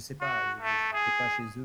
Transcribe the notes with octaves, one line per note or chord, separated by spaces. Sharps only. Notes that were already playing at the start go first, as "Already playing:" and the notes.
F#4
A3
G#4